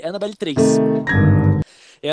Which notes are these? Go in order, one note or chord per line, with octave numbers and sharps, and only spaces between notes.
C3 D#3 A3
G#1 G2 D3 G#6 A#6